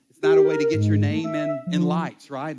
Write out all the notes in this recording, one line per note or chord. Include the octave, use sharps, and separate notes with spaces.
G4
A#4
G#2
A3
E5
F3